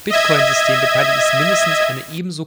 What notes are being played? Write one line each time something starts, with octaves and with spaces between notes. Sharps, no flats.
D#5 E5 G#6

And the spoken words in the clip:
Bitcoin-System beteiligt, ist mindestens eine ebenso